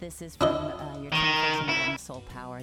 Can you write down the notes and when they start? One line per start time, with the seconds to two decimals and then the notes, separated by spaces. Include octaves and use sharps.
0.41 D4 E4 D#5
1.12 D#3
1.69 E4